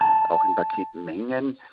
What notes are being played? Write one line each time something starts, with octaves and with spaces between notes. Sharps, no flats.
A5